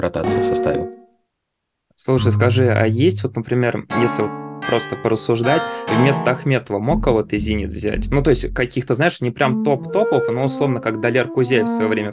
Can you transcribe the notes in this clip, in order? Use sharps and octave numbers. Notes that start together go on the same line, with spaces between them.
A#3 F#4
G#2
D3 A3 C#4
G4 C5 G#5
A#3 C4 F4
D#3 E3 F#3 G#3 A3 C4
E1 E3
E3
D#2
F1 F4
A3
E3
A#4
C4
E4
B3
A#3
E4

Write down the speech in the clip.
ротации в составе. Слушай, скажи, а есть вот, например, если вот просто порассуждать, вместо Ахметова мог кого-то из «Зенит» взять? Ну, то есть каких-то, знаешь, не прям топ-топов, но условно как Далер Кузяев в свое время,